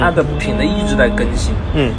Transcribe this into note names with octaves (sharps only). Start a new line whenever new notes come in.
D3
G#3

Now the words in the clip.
它的品类一直在更新，嗯。